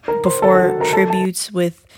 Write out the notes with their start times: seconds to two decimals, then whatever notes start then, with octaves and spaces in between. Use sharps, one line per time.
0.08 A#4 A#5
0.25 C5 C6
0.42 A4 A5
0.55 F#4 F#5
0.80 A#4 A#5
0.93 A4 A5
1.10 A5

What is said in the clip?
before tributes with